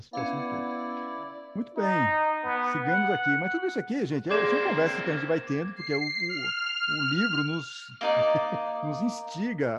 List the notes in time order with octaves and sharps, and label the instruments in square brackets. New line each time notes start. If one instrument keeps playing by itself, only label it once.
[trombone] B3 [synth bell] C#4 F5 [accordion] E4 D5
[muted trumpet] D#4
B3
F#5
[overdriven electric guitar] A#3 C4 [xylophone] G#4 D5 [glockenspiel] D6 G#6 E7
[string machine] C7
F6
[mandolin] A#3 D#4 D5